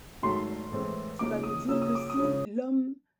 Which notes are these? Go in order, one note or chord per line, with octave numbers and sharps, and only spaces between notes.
G#2 D#3 F#3 A3 C6
A2 E3 G#3 C4
C#3 F3 A#3 D#4 D6
D#6
C#3 F3 A#3 C#4 E6
D#6
D6
D#6
C#3 F3 G#3 C#4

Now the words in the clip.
euh, qui va nous dire que si l'homme